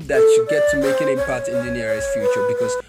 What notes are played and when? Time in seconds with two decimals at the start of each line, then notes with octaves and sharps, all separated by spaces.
0.13 A4
0.48 D5
0.83 C5
1.17 C#5
1.52 C#5
1.87 C#5
2.21 B4
2.56 B4